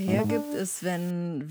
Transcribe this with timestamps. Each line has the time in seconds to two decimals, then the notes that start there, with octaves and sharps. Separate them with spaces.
0.08 G#2
0.13 A#2
0.19 A3
0.24 G#2
0.29 D4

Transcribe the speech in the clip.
hergibt, ist, wenn,